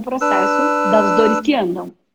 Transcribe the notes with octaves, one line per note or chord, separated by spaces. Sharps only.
D4 B4 E6